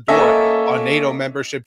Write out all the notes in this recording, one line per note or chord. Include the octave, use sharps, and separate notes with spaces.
A#3 C#4 A4 D#5 E5